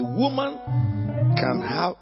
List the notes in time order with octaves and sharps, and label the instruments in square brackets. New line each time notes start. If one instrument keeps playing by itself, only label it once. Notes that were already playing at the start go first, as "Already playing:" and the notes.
Already playing: [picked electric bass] B2 [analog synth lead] B3
[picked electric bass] B2 [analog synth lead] D4
[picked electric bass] G#2
G#2
A#2
[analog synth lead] D4
[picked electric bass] B2 [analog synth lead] D#4
[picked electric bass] D#3 [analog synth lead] F4
[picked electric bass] F#3 [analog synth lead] D#4
[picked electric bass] A#3 [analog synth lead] F#4
[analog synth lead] A#4
[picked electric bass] B3 [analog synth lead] G#4